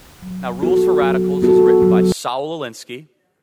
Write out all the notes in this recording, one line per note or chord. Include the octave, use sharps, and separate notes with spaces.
F#3
B3 F#4 A4
F#3
B3 F#4 A4
F#3